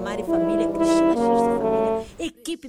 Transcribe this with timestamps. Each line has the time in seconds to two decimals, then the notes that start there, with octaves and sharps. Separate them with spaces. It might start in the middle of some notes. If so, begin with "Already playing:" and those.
Already playing: A#2 F#3
0.27 G#2 E3 G3 E4
0.71 E4
1.14 D#2 C#3 F#3 A#3
1.57 A3